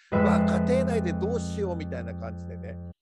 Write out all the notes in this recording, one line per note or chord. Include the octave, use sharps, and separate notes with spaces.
F2 G#3 B4 E5 B5 E7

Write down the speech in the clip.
わ、家庭内でどうしようみたいな感じでね、